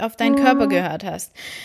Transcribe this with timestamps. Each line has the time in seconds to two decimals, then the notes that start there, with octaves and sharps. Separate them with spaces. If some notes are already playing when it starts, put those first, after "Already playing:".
0.20 C#4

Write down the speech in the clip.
auf deinen Körper gehört hast.